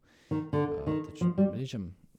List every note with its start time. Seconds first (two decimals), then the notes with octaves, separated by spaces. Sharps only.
0.31 D#3
0.53 D3
0.87 D#3
1.21 F3
1.38 G3